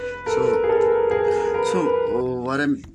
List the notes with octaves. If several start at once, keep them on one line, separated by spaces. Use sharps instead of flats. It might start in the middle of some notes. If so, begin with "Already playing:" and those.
Already playing: B4
A4 A#4
G#4
A4 A#4
G#4 A#4
A#4 B4
B4